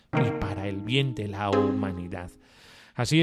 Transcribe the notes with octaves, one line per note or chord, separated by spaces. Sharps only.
C3 D#3 A#3 D#4
C4 G#4